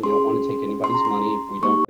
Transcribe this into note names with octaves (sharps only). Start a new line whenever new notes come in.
C#4 G#4 C6
C6
A#5
C6
A#3 D#4 G4 C#6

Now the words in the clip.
We don't want to take anybody's money if we don't,